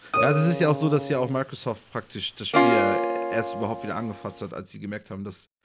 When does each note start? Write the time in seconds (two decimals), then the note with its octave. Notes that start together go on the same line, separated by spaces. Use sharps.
0.14 C#3 A#4 C#5 D#6
2.53 A#3 C#4 F4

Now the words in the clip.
ja, also es ist ja auch so, dass ja auch Microsoft praktisch das Spiel ja erst überhaupt wieder angefasst hat, als sie gemerkt haben, dass